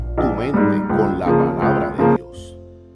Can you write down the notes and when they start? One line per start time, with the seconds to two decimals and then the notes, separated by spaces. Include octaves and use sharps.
0.18 A#1
0.54 G#2 G3
0.90 C#2
1.26 C#3 F3 A#3
1.62 C#2
1.98 C#3 F3 A#3